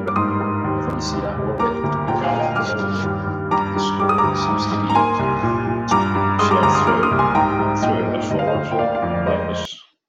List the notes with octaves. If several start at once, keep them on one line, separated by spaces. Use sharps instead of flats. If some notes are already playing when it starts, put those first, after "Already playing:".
Already playing: G2 A#3
D6
G#2 C6 D#6
G#2
D#2
D#2
C2
C2
A#3 A#5 D6
D2
A#2 G5 A#5
F5 G#5
A#2
D#5 G5
G2 D6 F6
G2
D#2
D#2
G2 A#5 D6
G2
G3 D6
D#6
A#5 D6
D2
G#2
G#2
A#5
A#3 G#5 C6
C2
A#2
A#2
G2 A#5 D6
G2
G#3 C6 D#6
A#5 D6
D2 A#5 D6
C6 D#6
A#3 D6 F6
C6 D#6
C2
G#5 C6
G#2 G5 A#5
G#2
A#2 D#5 G5
A#2
D2 D#5
F5
C5 D#5
D2
G5
A#3 D5 F5
D5 F5
F2
D5
G#3 C5 D#5